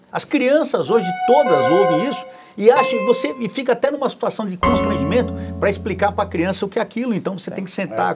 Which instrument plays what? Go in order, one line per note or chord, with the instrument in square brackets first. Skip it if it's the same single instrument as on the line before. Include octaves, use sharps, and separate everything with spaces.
[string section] F#5
[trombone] C5
[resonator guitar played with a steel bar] C5
[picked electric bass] F2 C#4 [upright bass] F#3 G#3 [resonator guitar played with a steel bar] A3 F#4 C#5 [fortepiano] C6